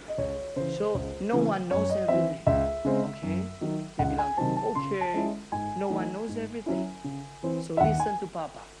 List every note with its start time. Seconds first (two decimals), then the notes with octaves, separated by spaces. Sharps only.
0.08 D#5
0.18 C#2 C#5
0.56 C#3 E3 C5
0.94 C#2
1.33 C#3 E3 A3
1.71 F#2 C#5
1.90 D#5
2.08 E3 C4 E5
2.47 C#2 E5
2.85 C#3 G#3 C4
3.23 F#2
3.61 D#3 F#3
3.99 C#2 F#5
4.18 G#5
4.37 C3 D#3 F#3 C4 A5
4.57 A5
4.75 C#3 C6
5.01 A5
5.14 G#3 C#4 E4
5.52 G#2 G#5
5.90 E3 A3 D#4
6.29 G#2
6.66 F#3 C#4 E4
7.04 C#3
7.43 E3 C4
7.77 E5
7.80 D#2 F#5
8.00 G#5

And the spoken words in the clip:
So, no one knows everything. Okay? Dia bilang. Okay. No one knows everything. So, listen to Papa.